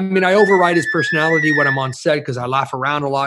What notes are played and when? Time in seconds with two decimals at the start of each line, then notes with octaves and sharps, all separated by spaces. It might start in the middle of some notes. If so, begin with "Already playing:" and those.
0.15 F#6
0.37 A6
0.49 B6
0.61 A#6
0.73 A6
0.85 A6
0.97 G#6
1.08 A6
1.30 B6
1.43 A#6
1.55 A6